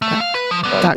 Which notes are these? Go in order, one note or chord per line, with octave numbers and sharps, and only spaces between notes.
A3
F5
B4
F3
G3 B3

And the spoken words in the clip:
tak. Tak, tak